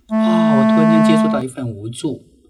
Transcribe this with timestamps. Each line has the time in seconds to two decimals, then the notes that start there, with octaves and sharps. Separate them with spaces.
0.12 A3